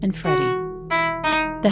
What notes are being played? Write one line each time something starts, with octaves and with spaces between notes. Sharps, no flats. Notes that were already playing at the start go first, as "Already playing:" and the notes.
F#4
E4
D#4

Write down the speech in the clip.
and Freddie. The